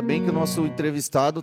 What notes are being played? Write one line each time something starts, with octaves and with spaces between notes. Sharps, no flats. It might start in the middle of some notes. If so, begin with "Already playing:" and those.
Already playing: A#3
F#3
B2
B2